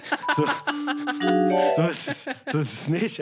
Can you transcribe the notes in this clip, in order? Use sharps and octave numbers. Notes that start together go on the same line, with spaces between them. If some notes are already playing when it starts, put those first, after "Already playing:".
B5
D4
F#3 D4 D#4 F#4 G#4 F5
G4 C#5 D5 F5 F#5 A5
B4 E5